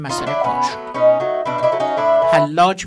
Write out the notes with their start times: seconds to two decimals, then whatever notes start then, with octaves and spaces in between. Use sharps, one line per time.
0.09 D#4 F4
0.18 F#3 A3
0.27 D4 E4
0.43 B2 B3 C#4
0.69 F#3 A3
0.94 B2 C#4 D#4
1.20 F#3 A3
1.45 B2 D4 E4
1.58 D#4
1.63 D4 E4
1.72 F#3 A3
1.80 C#4 D#4
1.97 A2 D4 E4
2.22 E3 A3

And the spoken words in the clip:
مسئله کار شده. حلاج